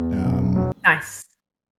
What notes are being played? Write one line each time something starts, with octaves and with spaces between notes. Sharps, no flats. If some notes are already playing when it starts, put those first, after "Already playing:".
Already playing: E2
E1
F#3